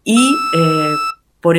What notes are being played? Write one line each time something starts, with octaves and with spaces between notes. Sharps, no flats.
E6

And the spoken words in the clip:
Y eh, por